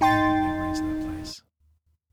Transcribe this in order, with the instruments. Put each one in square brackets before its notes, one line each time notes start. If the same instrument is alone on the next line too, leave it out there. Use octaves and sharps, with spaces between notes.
[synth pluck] D#4 G5 C6 A6